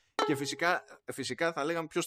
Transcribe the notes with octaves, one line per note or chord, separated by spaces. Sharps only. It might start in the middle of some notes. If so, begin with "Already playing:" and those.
G#4 A4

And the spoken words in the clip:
Και φυσικά, φυσικά θα λέγαμε